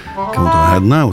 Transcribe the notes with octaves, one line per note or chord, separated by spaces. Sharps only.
G3
A3
C4
E4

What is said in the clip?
кому-то одна,